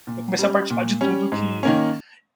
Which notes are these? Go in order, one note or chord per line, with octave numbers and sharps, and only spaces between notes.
A#2
G3 C#4
A#2
G3 C#4
G#2
D#3 A#3 C#4